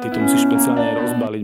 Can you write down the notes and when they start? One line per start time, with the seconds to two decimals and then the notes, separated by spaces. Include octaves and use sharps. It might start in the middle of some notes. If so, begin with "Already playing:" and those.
Already playing: B3
0.12 E4
0.20 C#4
0.34 B2
0.55 A#3
0.77 D4
0.97 B2